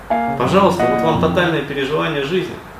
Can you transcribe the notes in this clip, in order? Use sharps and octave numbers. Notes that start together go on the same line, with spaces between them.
A#3 F5 G#5
C#3
F#2
F3
A#2 D#5 F#5
A#2
F2
D#3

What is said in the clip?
Пожалуйста, вот вам тотальное переживание жизни.